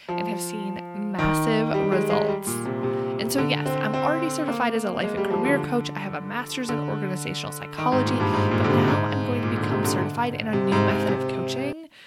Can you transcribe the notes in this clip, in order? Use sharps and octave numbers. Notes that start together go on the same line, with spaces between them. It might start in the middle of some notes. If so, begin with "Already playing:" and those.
F3
D#3
G3
G#3
G#3
G3
A#2
C3
C3
D3
C4
C4
A#3
G#3
G3
F3
D3
D3
D#3
G#2
A#2
G2
G#2
A#2
D3
C3
G#2
A#2
D3
C3
D3
C3
G#2
G#2
C3